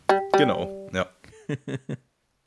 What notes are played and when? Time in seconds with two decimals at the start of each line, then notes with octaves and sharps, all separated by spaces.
0.09 G3
0.34 G3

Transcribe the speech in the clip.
Genau, ja.